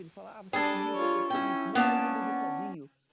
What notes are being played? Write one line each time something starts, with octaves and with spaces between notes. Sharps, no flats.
G3 D4 G#4 A4
F4 C#5
C#4 E4 G5
A#3 B3 C#4 D4 A5